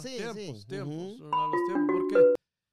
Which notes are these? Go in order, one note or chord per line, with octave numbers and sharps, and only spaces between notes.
B5
F4
D4
F#4
B4